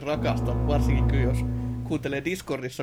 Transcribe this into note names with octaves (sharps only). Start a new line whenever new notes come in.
B1 A#2 B3